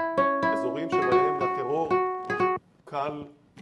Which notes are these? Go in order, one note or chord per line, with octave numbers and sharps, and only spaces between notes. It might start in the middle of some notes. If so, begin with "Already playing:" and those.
Already playing: E4
C#4
E4
F#4
G#4
F#4
F#4
F#4
G#4
F#4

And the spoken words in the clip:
אזורים שבהם לטרור קל